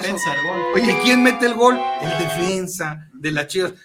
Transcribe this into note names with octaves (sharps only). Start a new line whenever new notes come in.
B5 A#6
F4 B4
B3 G#4 F#5 D6 C7 D7
F5
F#4 C5 E5 G5
G#4 E5 F#5 C#6 G6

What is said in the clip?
defensa el gol. Oye, ¿y quién mete el gol? El defensa de las Chivas.